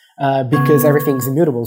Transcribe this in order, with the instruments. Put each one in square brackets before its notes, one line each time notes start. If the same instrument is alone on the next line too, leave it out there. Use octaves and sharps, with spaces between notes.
[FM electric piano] C#3 B3 [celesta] B4 C#6 G#6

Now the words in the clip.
uh, because everything's immutable.